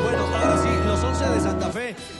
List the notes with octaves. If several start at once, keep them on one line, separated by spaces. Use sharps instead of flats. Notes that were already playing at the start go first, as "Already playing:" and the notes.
Already playing: E1 E2 C#3 F#3 A4 B4
C#5
E5
E1 E2 C#3 F#3 D#5
D#5
G#2 F#3 C#4 E4 E5